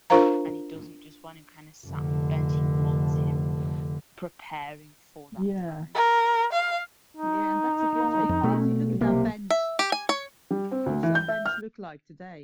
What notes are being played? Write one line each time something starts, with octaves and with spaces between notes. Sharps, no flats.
D4 F4 A#4 C5 F5 A#5
F1 D3
A#4
F5
D#4
F2
B2 A3
B1 C3 A#3
E5
G4
G#5
C#5
G3
C4
D2
E3
G6
E5
F6